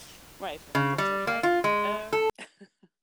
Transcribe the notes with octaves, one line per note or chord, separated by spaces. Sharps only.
C#3
G3
A#3
F4
G#3
A4